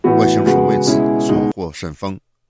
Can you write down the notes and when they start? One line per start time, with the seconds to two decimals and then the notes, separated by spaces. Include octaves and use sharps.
0.04 A2 E3 B3 F#4
0.45 C#3 G#3 B3 F#4
0.87 B2 G#3 C#4 E4 G#4
1.29 B2 G#3 D#4